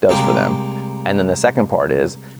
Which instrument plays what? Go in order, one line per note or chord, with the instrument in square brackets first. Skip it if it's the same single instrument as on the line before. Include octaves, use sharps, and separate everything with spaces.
[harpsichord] C2 G#3 A#3 G4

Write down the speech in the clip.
does for them? And then the second part is,